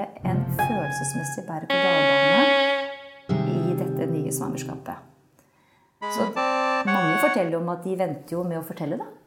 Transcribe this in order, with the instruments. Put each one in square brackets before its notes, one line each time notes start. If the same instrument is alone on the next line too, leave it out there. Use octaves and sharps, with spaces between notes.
[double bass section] F#1 C3 F3
[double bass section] C#3 [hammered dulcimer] G#5
[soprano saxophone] C#4
[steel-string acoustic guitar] C3 D#3 G3 G4 G#4 E5
[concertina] G#3 B5
C4 D5 A5
C#5 F#5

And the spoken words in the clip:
det en følelsesmessig berg-og-dal-bane i dette nye svangerskapet. Så mange forteller om at de venter jo med å fortelle det